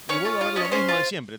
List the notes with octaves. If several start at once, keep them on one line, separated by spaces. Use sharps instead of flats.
C#4 C#5
F4
F4
C#4 D#5
C#5
C#4 C5
F4